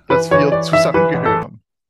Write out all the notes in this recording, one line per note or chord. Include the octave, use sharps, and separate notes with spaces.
E3 B4
E3 C#5
E3 D5
E3 E5
E3 B4
A1
A4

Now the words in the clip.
dass wir zusammengehören,